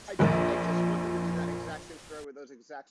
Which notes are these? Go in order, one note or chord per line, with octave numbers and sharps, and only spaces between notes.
A#1 F2 A#2